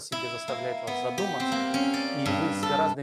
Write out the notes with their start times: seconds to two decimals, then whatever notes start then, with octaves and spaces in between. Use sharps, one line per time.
0.12 E4
0.48 A#3
0.87 B3
1.18 G4
1.40 C4
1.52 A#3
1.74 C#4
1.94 D5
2.26 G2
2.63 A4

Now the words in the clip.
себе заставляет вас задуматься, и вы с гораздо